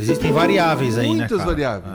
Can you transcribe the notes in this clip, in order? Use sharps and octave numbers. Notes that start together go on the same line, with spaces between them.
A3 B4
A4
A3
E4
D#3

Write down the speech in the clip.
Existem variáveis aí, né, Muitas variáveis.